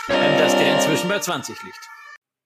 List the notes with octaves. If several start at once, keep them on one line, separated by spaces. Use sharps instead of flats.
G3 C4 D4 F4 A#4 C#5 D#5